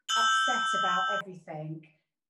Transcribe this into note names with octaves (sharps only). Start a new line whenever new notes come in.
E6 G6 F#7 G7